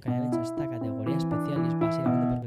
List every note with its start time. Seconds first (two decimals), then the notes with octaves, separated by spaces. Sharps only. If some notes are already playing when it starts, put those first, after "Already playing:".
0.08 B2
0.32 E4
0.57 E4
0.81 C4
1.06 E3
1.31 D4
1.56 E3
1.81 E4
2.06 B2